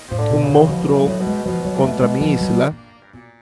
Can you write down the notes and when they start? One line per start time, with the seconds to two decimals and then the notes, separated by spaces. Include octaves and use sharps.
0.10 A2 F3
0.18 D3
0.30 B2
0.43 C#3
0.49 D3
0.69 B2 F3
0.88 F#3
0.94 A2
1.06 F#3
1.20 B2
1.27 G#3
1.45 B2 F3
1.65 F#3
1.83 A3
2.02 G#3
2.21 F3
2.41 F#3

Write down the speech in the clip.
Un monstruo contra mi isla